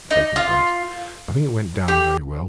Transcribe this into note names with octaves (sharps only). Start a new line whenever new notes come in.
D#4
F4
G4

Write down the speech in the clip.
taking place. I think it went down very well.